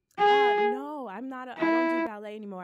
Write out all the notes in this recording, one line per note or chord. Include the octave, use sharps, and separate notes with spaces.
G#4
E4